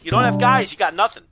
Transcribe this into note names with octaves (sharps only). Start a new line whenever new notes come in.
B2 G3 A#3 D4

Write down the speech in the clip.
You don't have guys, you got nothing.